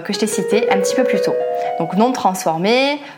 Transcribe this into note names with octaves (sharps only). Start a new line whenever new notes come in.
G#4
A#4
B4
C#5
B4
D#5
F5
F#5